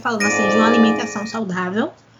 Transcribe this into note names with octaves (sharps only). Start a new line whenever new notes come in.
F2 G#2 D5 A#6 D7 D#7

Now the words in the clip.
falando assim de uma alimentação saudável,